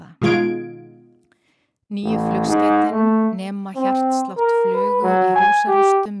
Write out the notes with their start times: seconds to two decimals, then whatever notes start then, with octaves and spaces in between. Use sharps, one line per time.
0.21 B2 D#3 G#3 F4 G#6 D7
2.03 A1
2.47 G#2
2.91 A3
3.76 C4
4.37 A#4
4.74 B4
5.03 F#3
5.36 G#5
5.68 G4